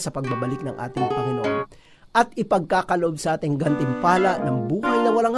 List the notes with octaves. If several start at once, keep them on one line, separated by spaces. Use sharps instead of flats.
F#4 G4
G#2 F#4 A4
G#4
F#3 G#3 C#4
B3 D4
E5 F5
G#3 A#3 F4
D4 F4 A#4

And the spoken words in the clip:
sa pagbabalik ng ating Panginoon at ipagkakaloob sa ating gantimpala ng buhay na walang